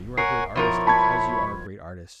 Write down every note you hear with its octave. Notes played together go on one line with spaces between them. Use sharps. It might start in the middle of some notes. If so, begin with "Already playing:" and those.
A#4 C#5 F#5 G#5 C7
B2 F3 E4 A#4 C#5
A5 B5 C#6 G#6